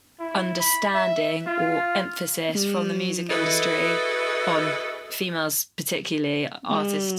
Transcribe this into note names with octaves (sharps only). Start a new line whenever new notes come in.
E4
B5
E5
F4
E4 F#4 G#4 A4 B4 D#5